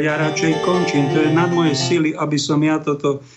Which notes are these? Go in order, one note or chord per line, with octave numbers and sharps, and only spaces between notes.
D3
G3
G3
A#3 A4
G3 G4
F4 A4
G3
D3
F3
C3
C4
C4
C3
F3